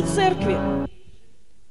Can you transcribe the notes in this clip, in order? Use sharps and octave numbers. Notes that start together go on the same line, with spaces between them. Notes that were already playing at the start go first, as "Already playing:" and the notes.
Already playing: F#2 C#3 E3
E2 C#3 G3